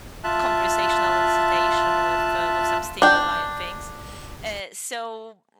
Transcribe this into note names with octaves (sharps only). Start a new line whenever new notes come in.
F4 E5 A5 F#6
D4 G5